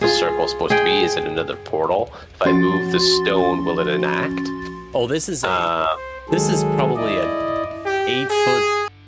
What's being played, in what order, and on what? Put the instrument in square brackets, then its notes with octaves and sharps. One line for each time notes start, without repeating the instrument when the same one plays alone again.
[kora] F4 G#4
G#4 G5
[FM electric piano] F3 C#4 F#4 C6 A6
[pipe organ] C5
D#3 F#3 G#3 G#4 A4
E4 D5 D#5
[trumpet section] G4
G#4